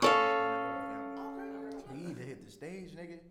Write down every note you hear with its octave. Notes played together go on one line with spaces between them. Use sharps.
C#4 A4 F5